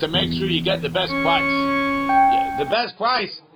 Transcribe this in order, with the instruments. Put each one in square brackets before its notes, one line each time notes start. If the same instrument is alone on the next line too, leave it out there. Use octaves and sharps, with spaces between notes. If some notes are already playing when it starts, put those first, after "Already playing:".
[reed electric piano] E2
[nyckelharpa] C#4 C#6
[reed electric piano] G5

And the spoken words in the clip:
To make sure you get the best price. Yeah, the best price.